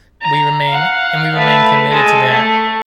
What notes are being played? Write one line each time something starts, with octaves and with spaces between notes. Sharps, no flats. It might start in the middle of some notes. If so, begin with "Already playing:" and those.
A#5
F5 F#5
A3 B4
G#3 A4
A3 C#6